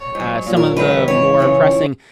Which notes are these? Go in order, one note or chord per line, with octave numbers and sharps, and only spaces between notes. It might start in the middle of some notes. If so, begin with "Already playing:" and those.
Already playing: C#5
G#2 F#3
A#2 F#3
A#4
G#2 D#3 F#3 B4
G#2 E3 C#5
F#2 C#3 E3
E3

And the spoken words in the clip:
uh, some of the more pressing